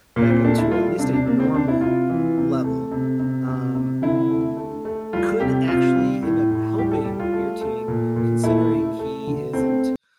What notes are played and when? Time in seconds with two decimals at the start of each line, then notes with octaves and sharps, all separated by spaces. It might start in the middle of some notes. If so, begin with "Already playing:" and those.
0.16 A#2 A#3
0.29 C4
0.44 A3 D4
0.58 E4
0.71 G3 F4
0.99 C3 D4
1.13 D4
1.26 C3 A#3
1.40 C4
1.55 C3 D4
1.68 E4
1.81 C3 F4
2.10 E3
2.37 C3
2.64 A3
2.91 C3
3.20 C3
3.48 C3
3.75 C3
4.02 D3 E4
4.30 A3
4.57 A3
4.85 A3
5.13 G3 F4
5.40 C3 G4
5.68 C3 F4
5.96 G3
6.22 A2
6.50 A2
6.78 G3 G4
6.91 A4
7.05 G3 G4
7.20 F4
7.33 A3
7.61 A3
7.88 A#2
8.16 A#2
8.43 A3 E4
8.72 A3
8.99 A3
9.27 D3
9.53 A3 C4